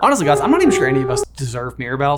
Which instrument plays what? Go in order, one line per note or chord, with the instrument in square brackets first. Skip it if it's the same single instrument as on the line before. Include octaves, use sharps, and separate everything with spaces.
[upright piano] G#4
G4
F#4
G4
G#4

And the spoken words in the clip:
Honestly, guys, I'm not even sure any of us deserve Mirabel.